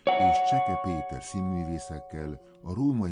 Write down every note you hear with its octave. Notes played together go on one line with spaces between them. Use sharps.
C#5 F#5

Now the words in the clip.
és Cseke Péter színművészekkel a Római